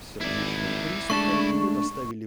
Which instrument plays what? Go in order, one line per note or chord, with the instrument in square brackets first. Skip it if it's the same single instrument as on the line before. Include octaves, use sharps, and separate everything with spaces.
[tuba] G#1 [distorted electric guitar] E4 D5
[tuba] G#3 [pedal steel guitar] A3 D4 A5 [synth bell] C#6